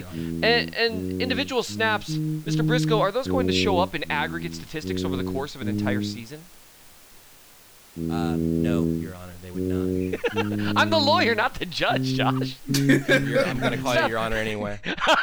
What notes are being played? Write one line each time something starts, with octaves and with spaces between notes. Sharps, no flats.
E2
F#2
G#2
D#3
D#3
F#2
E2
F#2
G#2
E2
F#2
G#2
C3
C#3
C#3
C3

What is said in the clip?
Yes, and, and individual snaps, Mr. Briscoe, are those going to show up in aggregate statistics over the course of an entire season? Um, no, Your Honor, they would not. I'm the lawyer, not the judge, Josh. I'm gonna call you Your Honor anyway.